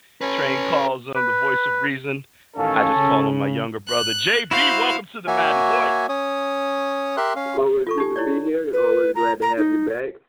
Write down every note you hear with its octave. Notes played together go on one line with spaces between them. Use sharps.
C#4 A4 B4
B4
A1 D#3 C#4 A4 F5
C#3
F#6
E4 F#4 C5 F5
A#3 F#4 C#5 E5 G#5
C#4 C#5 D#6
G4 A#4 E5 C6 F#6
C#4 F5
F4 A4 C#6
D#4 G4 G#5
E4 C#5 D5
B4
A#5
A#5
D#4